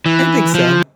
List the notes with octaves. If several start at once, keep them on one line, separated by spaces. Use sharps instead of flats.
E3
F3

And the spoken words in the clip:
I think so.